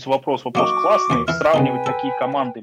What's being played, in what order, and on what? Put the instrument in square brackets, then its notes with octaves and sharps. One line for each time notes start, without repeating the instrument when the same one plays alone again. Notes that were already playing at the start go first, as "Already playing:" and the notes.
[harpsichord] F#3 A#3 D#4 [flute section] F#4 C#6 D6
[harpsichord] D#2 E3 B5
[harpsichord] E3 E4 [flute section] F6
[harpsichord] C2 C#3 D#4 [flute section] B4 G5 G#5
[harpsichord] A4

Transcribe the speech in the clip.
за вопрос. Вопрос классный. Сравнивать такие команды